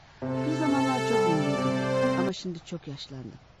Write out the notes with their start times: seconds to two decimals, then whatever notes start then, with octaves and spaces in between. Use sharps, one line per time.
0.22 C3 A4
0.68 C3
1.13 G3 D5
1.57 C3 C5
2.03 C4